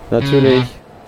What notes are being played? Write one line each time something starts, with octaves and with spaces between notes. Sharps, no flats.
C#3
A2
B2